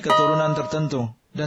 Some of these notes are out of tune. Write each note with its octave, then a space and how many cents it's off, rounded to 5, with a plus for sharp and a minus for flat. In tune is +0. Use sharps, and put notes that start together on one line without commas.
D#5 +0 B5 -35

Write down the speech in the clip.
keturunan tertentu, dan